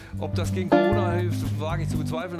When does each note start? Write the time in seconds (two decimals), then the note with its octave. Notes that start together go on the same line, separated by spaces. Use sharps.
0.13 G2
0.33 G2
0.52 G3
0.72 G3 D4 F4
0.92 G#2
1.11 G#2
1.32 C4
1.51 G2
1.71 G1
1.91 B3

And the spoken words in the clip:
ob das gegen Corona hilft, wage ich zu bezweifeln.